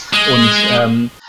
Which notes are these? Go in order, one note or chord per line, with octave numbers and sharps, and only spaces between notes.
G#3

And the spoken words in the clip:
Und ähm,